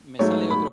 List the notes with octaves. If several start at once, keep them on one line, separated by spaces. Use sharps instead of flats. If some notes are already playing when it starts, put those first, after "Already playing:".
G#2 F#3 A3 C#5
B5